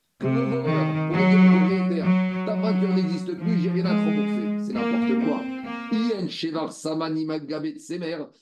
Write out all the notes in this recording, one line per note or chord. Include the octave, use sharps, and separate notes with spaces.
C3
D#3
F#3
F#3
F#3
F3
G#3
A#3
C4
A#3